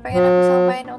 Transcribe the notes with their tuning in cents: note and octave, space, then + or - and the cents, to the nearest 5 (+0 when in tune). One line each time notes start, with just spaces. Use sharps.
F#3 -45